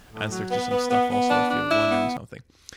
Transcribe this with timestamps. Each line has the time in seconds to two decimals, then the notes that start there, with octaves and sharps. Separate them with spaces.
0.10 A2
0.30 F#3
0.50 B3
0.70 B3
0.90 B3
1.11 B3
1.30 D4
1.50 D4
1.70 E4
1.91 B3